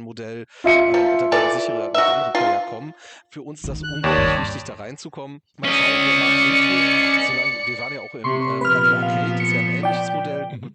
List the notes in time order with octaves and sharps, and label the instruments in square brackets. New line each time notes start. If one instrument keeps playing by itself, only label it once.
[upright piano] F4 E5 C#7
[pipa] F3
E3 A4 D5
F#4 E5
F4
[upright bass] D#3
[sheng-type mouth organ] F#6
[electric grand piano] D#2 [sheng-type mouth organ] C#5 D5 A5
[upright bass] G2
[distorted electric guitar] C#4 D#5 [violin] D5 C#7
[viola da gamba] C3 [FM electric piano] C6 C#6
[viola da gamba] A#2 F3 B3 [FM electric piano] B4 F6
[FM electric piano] F5
C#7
D5 G5